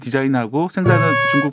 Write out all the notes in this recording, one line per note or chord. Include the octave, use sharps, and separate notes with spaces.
A#2 D3 C#5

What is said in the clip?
디자인하고 생산은 중국